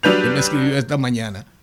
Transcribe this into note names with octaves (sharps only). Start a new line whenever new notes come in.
F#3 G3 D4 B4 G6 F7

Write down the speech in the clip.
que me escribió esta mañana